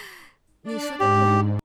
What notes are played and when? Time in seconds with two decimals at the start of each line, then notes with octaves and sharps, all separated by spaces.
0.63 D4 D5
1.00 G#2 G4